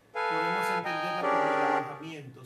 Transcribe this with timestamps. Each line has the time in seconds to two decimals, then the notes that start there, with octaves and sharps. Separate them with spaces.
0.15 A4 B4 F5 G#5
0.85 D#5 G5 G#5 A#5
1.22 C#4 D4 G4 G#4 A#4 D5